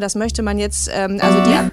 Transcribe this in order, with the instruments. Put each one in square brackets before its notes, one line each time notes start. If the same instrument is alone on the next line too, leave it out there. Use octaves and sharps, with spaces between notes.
[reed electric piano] C#2
[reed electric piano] F#3 B3 [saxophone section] F#4 D5 E5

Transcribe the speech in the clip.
Das möchte man jetzt, ähm, also die Art